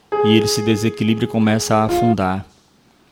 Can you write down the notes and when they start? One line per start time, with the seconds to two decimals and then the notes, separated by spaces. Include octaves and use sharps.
0.12 G#4
1.89 F4